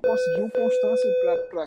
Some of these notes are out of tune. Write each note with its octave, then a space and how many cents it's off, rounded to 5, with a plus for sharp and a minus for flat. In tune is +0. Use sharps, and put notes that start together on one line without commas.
B4 +40
B4 +35